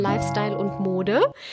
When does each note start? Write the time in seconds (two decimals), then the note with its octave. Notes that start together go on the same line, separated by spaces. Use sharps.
0.07 C#3 C#4 E4 F5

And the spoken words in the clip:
Lifestyle und Mode.